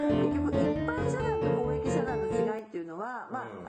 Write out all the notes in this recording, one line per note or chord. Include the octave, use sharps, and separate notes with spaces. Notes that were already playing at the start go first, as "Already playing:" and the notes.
Already playing: D4
C3 F3 A3
E2
C3 F3 A3 C#4
D4
D2 D#4
C#3 F3 A#3 G#4
D2 A4
C#3 F3 A#3
D2
C#3 F3 A#3
D2 A4
C#3 F3 A#3